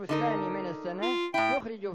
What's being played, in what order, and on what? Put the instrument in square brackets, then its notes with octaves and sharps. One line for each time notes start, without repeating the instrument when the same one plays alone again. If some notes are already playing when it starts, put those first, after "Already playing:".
[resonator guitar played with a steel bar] D3 D#4 A#4
[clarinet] F4
[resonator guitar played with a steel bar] A2 E4 [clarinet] G5